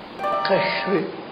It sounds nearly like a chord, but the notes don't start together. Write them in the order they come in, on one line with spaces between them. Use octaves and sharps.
G5 D5 A#5 E5